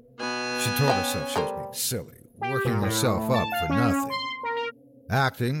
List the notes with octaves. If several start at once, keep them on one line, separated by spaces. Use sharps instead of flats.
B2 B3 G#5
C#4 D#5 E5 G5
G3 A3 A#4 C5
G4
A#2
A2
A5
F5
C#4
C6
A#4
A#4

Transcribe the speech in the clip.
She told herself she was being silly, working herself up for nothing, acting